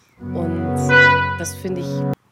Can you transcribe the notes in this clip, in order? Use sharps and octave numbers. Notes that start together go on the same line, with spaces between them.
F#2 C#3 F#3 B3
B4
C#3 F#3 B3